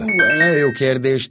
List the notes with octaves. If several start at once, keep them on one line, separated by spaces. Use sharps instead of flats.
C#7
G6
E7
A#6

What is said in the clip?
Hú, egy nagyon jó kérdés.